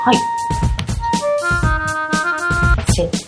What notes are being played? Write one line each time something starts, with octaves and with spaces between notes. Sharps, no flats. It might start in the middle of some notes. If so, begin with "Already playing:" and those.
Already playing: A#5
A#5
D5
F4
D#4
D#4
D#4
D#4
F4
D#4
F4
F4